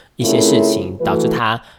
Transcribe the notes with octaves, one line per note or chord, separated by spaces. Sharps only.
C#3 A3 C4 E4 F4 A#4
E3 A3 F#4 B4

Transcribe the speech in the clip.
一些事情导致他